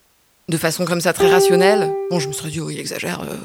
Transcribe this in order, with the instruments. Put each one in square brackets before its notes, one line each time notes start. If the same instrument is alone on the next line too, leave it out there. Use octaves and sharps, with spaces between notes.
[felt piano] G4